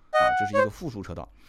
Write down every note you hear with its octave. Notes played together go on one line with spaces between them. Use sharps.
D#5 F#5
C#5
C5